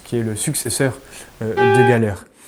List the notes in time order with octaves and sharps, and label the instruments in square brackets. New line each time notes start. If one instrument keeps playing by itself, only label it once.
[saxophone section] G4 [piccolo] G#5